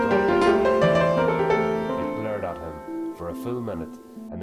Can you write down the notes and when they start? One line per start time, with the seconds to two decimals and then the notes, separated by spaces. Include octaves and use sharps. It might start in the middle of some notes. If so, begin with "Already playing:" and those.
Already playing: A#3 A#4 C5
0.11 G3 G4
0.28 F4
0.41 F4
0.46 A3 G4
0.65 C5
0.81 E3 D5
0.95 D5
1.00 C5
1.17 C4 A#4
1.28 A4
1.39 G4
1.50 A3 A4
1.89 C4